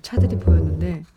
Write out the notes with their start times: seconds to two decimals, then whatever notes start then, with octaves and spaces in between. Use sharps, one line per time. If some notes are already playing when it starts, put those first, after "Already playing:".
0.17 F#2
0.47 E2